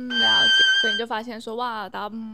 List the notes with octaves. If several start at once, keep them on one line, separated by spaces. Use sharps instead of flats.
G6